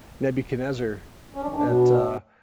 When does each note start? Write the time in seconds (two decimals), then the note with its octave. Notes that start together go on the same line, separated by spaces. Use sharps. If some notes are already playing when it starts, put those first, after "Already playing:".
1.34 C#4
1.42 D4
1.49 D#3
1.57 D4
1.64 B2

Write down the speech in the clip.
Nebuchadnezzar at uh,